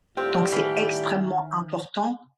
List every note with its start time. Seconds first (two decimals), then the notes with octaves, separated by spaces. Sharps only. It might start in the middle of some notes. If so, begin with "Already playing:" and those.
0.17 A2 D3 G3 C4 F4 G4
0.52 D#3 E3 F5 B5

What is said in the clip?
Donc, c'est extrêmement important